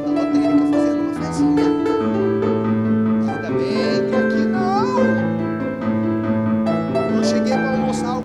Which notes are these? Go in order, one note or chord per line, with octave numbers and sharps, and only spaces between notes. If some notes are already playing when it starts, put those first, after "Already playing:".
Already playing: D3 D5
E4
E5
D3
E5
D3
E4 D5
E4
E2
D3
E4 A4
E4
A4
A2
G4
E4
A2 A4
A2
A3
A2
A3 G5
C3
A3
C5
D5
C3
A3 C5
A3
C3
C3
A2 C5
E3
E4
C4
A2
E4
A2
A2
E3 E5
C3
E5
A3
D5
A3
E3 G5
D2
E3